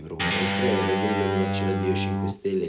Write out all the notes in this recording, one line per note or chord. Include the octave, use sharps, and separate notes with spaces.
F2
G2